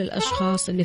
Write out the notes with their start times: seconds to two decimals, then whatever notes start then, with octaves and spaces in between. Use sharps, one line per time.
0.20 A4
0.25 C4
0.31 B4
0.36 C#5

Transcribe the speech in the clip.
الأشخاص اللي